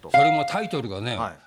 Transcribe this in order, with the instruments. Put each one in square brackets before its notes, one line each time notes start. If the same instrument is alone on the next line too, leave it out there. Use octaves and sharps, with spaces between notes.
[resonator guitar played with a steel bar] F5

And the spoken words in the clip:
あのね、それもタイトルがね、はい。